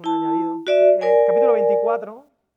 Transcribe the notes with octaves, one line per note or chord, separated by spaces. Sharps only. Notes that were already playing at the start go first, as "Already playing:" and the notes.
E4 A5
F#4 D5 E5
A#4 D5 G#5